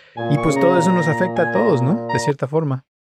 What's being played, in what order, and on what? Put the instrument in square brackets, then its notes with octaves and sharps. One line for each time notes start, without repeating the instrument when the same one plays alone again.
[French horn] A#2 [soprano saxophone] G#5
[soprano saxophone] C#6
[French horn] C#3
[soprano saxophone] A#5
[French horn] A#2
[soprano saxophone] G#5
A#5
A#5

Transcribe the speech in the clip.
Y pues todo eso nos afecta a todos, ¿no? De cierta forma.